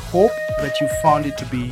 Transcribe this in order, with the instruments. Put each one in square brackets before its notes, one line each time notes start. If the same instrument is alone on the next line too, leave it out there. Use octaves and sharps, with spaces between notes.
[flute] D#5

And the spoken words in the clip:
hope that you found it to be